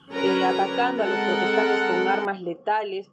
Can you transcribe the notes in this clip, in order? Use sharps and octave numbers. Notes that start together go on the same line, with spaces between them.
D3 F#3 C#4 A#4 B4 A#5
G#3 C4 A4 A#4 F#5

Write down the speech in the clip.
eh, atacando a los protestantes con armas letales?